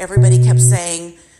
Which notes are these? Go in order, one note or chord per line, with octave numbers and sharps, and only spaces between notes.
B2